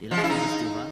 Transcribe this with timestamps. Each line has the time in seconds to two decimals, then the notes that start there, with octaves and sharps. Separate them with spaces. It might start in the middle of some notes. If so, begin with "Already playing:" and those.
0.11 F3
0.17 G#3
0.24 E4
0.30 D#4